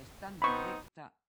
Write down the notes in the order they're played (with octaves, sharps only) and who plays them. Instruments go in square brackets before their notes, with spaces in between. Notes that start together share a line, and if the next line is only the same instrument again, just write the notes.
[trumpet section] B3 C4 D#4 [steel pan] B5 C#6